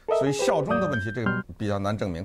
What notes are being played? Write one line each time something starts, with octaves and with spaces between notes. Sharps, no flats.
A4 A#4 D#5 E5
G#4
G4 B4 C5
D#2 G#2 F#3 D5 D#6 G6
G6
B2 F#3 G3 C6 F6 G6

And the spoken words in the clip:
所以效忠的问题，这个比较难证明。